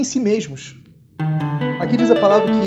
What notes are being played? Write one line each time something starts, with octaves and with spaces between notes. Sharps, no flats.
D#3
D3
B3
D2
E4
D5
A4
A3